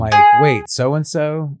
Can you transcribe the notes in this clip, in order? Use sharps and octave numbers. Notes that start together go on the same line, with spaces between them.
G#4